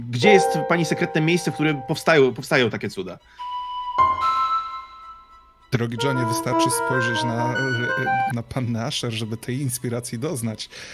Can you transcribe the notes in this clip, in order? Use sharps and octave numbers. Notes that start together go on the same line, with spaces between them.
A#4 C5 G5
B5
C6
E6
A#4
E4
E4
A#4
C5
D#4
D#4
F#6
C5
G5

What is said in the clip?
Gdzie jest pani sekretne miejsce, w którym powstają, powstają takie cuda? Drogi Johnie, wystarczy spojrzeć na, na pannę Asher, żeby tej inspiracji doznać.